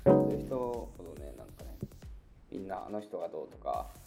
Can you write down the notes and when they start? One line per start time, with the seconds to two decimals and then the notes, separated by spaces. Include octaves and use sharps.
0.06 C#3 F#3 G#3 B3 D#4